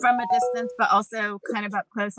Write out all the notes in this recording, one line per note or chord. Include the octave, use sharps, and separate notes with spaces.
F#5
A#5
F#5
B4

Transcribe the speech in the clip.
from a distance, but also kind of up close.